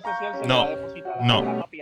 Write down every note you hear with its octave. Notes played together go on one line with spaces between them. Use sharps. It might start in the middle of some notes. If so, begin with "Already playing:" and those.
F5 A#5 C#6 G6
C#4 G4
F#4
B2 G3 A3 B3 C#4 G4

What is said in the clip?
social se No, les va a depositar." no. Ahora papi,